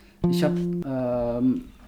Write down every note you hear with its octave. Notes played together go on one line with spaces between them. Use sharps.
F3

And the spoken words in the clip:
ich habe ähm,